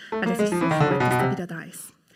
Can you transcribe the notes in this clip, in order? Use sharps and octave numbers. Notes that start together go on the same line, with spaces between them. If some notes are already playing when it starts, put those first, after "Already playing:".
A3
A#3
G#3
F3
E3
D#3
D3
C#3
B2
B2
C3